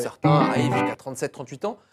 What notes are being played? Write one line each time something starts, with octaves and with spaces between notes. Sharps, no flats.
D#3
G3 C4 D#4
B2
G3 B3 D4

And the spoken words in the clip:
Certains arrivent jusqu'à 37, 38 ans,